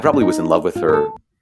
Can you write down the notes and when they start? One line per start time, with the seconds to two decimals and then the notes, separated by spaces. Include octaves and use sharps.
0.05 D#4
0.13 D4
0.21 D#4
0.75 F4
0.88 A#4
0.93 A4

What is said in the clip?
probably was in love with her